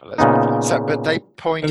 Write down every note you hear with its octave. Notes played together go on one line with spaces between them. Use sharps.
A#2 C#3 B3 D#4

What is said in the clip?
Let's be clear. So, but they point.